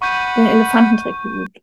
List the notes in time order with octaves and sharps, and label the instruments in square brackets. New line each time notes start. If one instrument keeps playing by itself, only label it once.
[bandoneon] F#5 B5 [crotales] C#6 G6 D#7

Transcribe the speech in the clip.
den Elefantentrick geübt.